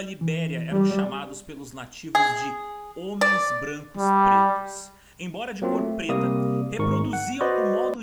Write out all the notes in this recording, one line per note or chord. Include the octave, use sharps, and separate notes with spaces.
E3
G3
G#4
D5
G3
F#3 A#3 C4 F4
A3
C3 G3 A#3 D#6
G#1 G#2 A#4 C#6
F#5
F#4 B4 C5 D5 D#5